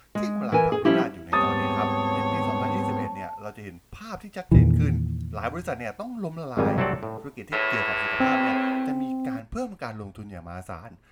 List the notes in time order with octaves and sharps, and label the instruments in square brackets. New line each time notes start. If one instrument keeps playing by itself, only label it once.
[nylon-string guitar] G#3
E3 A#4 G#5
G#4
F3 G3 C#4 E4 G4
[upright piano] D#1 D#6 A6 [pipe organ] G#2 B3 C4 [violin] C#5 [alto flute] A5
[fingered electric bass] E2 A#2 D#3 E3
[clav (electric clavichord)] G#1 F2 G#2 D#3 G3 G#5
C2 F#3 A3 C4 A4 D5
A2
[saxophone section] E2 A2
[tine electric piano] C4